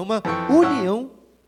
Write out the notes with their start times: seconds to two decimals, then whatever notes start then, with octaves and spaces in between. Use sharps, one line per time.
0.25 F2 E3 A4 G5 C#6
0.62 A2 C#4 F#5 C#6 E6